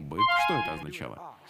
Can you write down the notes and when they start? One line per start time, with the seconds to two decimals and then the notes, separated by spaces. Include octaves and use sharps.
0.17 C6
0.27 F5
0.38 G#5